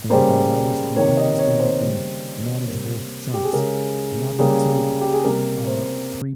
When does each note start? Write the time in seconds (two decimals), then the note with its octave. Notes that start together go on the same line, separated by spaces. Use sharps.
0.10 C#3 G3 A#3 C5
0.96 C3 D#3 A#3 C#5
1.17 D#5
1.39 C#5
1.60 C5
1.81 C#3 G3 A#3
2.67 C3 G3 A#3
3.34 G4
3.44 G#4
3.53 C#3 G#3 A#4
4.39 C#3 G3 A#3
5.01 G4
5.13 G#4
5.24 C3 G3 A#3 A#4
5.67 C5